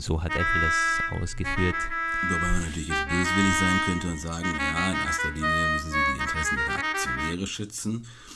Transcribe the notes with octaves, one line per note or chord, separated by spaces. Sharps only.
D#4
E4
C#4
D#4
E4
E4
G4
C#4
D#4
D#4
D#4
C#4
C#4
D#4
E4
B4
D#5
C#5
D#4
E4
D#4
G#4
A#4
G4
C#4
D#4
G4
E4
D#4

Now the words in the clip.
So hat Apple das ausgeführt. Wobei man natürlich jetzt böswillig sein könnte und sagen, naja, in erster Linie müssen sie die Interessen ihrer Aktionäre schützen.